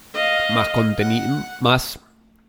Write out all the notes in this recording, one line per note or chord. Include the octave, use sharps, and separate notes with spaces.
D#5 F5
F#5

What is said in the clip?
más contenido, más,